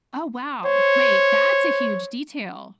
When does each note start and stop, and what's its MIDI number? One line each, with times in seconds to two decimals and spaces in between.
0.64 2.14 72
0.64 2.14 73